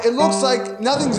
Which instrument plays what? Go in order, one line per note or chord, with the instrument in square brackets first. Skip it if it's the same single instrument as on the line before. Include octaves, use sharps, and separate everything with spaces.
[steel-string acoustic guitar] G3 [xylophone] E5 G5 C#6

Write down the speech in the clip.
it looks like nothing's